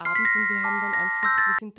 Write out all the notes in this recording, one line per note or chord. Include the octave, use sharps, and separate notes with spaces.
C6 F6 C7
B6
A#6
A5 D6 F6
A#6
C6 E6 G6 A#6
A6